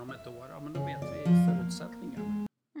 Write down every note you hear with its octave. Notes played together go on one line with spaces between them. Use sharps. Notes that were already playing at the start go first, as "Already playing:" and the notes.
E5
C#3
D5
F3
A#3
G#3